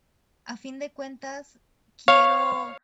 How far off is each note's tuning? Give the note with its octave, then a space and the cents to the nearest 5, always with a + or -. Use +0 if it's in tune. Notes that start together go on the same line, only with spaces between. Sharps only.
C#5 -10 F5 +0